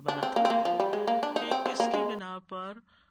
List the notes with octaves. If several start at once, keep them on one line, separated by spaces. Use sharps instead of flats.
D4
C4
A#3
C4
A#3
F3
G3
G#3
A#3
D4
D#4
C4
C4
A#3
G#3